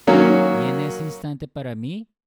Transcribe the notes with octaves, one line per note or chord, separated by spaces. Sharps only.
D#3 F#3 A#3 C#4